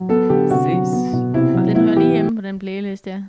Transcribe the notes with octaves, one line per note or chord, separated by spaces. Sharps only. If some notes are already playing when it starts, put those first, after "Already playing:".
Already playing: F#3
B3 A4
D3 G4
C3 F#4
F#3
B3
B2
C3 E4
F#3
B3 E4
E3 G4